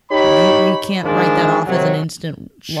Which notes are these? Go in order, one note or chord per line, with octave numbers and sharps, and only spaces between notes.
D#4 G4 C#5 B5
D#3 F3 G#3 D4
C3 D#3 F#3